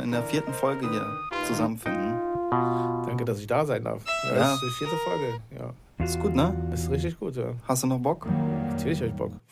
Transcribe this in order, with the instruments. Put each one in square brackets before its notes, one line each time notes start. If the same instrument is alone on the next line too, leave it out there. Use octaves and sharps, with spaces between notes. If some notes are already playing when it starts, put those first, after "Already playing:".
[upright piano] D3 E3 D4 [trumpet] A#4
[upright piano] C5 D#5
[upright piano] D3 D#3 B4 [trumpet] D#6
[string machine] D#2 D#4 [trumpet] F4 [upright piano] G4 B4 C6
[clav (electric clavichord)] D#4 G5 [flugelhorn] F4
[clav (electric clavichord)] B2
[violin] E5 E6
D#6
A#4
[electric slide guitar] E2 F4 F#4
[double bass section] F2 D#3 F#3 G3 A#3